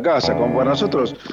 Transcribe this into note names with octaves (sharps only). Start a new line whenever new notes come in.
E2 C#3 D4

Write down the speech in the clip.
casa, como para nosotros